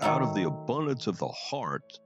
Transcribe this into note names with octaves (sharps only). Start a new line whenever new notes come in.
D#3 F#3 A3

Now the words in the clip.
out of the abundance of the heart,